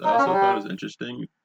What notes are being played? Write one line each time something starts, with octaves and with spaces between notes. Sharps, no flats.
D#4
A#3
C#4
F#3
G3